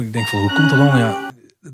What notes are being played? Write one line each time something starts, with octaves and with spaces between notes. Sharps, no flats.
A#5
C#4 F#6
G4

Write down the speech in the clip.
Ik denk van, hoe komt dat dan? Ja,